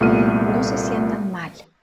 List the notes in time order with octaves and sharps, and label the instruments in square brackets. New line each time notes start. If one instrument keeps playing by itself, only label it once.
[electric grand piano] C2 A#2 A3 B3 F6 D#7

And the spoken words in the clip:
no se sientan mal.